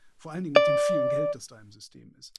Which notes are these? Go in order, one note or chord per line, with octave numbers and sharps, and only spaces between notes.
D5